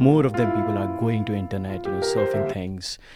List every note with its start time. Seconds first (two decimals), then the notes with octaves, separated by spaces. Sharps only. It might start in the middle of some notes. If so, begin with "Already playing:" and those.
Already playing: A#2 G3 A#3 F4
0.34 F4
0.39 E4
1.69 F4
1.85 G4
2.02 A#4
2.17 C5
2.34 D3 G3 A#3 E5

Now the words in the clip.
More of them people are going to internet, you know, surfing things,